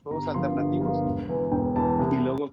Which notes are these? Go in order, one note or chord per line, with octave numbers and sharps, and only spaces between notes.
G1 A#5
G2 F3 A#3 C6
G1
G2 F3 A#3
E1
E2 E3
E1 G5
E2 E3 A5
C2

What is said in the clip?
juegos alternativos y luego